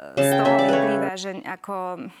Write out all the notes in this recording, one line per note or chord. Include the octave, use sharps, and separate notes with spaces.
C#3 A5
G5
C#3 E5
D5
A3 B4 C#5